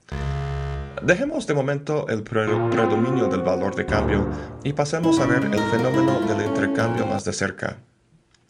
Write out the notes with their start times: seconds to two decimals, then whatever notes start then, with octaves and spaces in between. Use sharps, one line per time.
0.12 C#2
2.47 A#2 F4
2.72 C4
3.12 F#4
3.88 D2 G2 A#2
5.03 E4
5.17 C#3
5.41 G#3
5.57 A#4
5.79 A#3
5.94 E4
6.08 F4
6.22 A3
6.46 C#4
6.79 A#2
6.97 C4